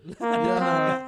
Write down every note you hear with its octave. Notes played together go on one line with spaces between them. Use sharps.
A#3
C4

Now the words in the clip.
Ada Ya. tenaga.